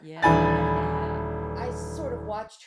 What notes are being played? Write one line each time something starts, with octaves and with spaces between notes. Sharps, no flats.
D#1 E3 D4 G#5 B5 A6